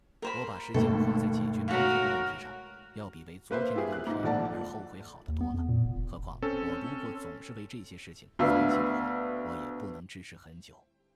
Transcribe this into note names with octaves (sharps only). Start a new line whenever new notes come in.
A#4 C5 B5
G1 D#2 B2 G#3 A3 A4
F#4 A#4 C#5 F5
A#3 B4 C5 E5
E4 F4 G4 G#4
F#6
G#2 D#4
A#1 F3 A3 D5 F#5 A5
D#2
B3
F2
A#2
F1
C4 C#4 A4
D2 B3 B4 E5 F5